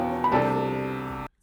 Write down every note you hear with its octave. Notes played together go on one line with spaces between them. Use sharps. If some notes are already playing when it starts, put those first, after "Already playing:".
Already playing: E2 B2 B3 E4 F5 G5
B5
C2 C3 G3 D4 A4 A5